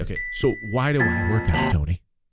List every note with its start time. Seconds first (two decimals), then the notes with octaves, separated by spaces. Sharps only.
0.16 B6
1.00 F2 A#2 G#6 A6 B6
1.54 D#2 C3 F#3 A5 B6 F#7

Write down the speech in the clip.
Okay. So, why do I work out, Tony?